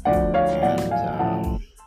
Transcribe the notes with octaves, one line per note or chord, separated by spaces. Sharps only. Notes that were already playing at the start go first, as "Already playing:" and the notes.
D2 D3 F3 D5 F#5
C#5 F5
B1 A2 F3 D5 F#5
F5 G#5
A1 A2 F3 F#5 A5